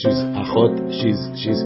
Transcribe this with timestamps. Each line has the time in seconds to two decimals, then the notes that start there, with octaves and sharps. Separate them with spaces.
0.05 C3 C5
0.52 F#3 A3 C4
0.99 C3
1.47 F#3 A3 C4